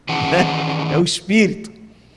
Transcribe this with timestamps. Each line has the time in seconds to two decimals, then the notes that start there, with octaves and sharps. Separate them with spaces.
0.09 D#3 E3 C#4 G#4 F#5 A5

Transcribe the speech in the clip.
né? É o Espírito.